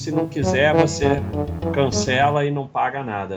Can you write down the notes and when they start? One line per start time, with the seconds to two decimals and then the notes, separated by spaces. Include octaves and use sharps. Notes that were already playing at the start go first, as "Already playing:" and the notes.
Already playing: A2 C#3
0.13 E3
0.42 F#2 A2 F#3
0.73 E3
1.03 F#2 A2 C#3
1.14 B2
1.18 F#2 A2
1.33 F#2 D3
1.47 E2
1.62 F#2 E3
1.92 F#2 A2 G#3
2.07 G#2 B2
2.22 A2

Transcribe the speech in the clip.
Se não quiser, você cancela e não paga nada.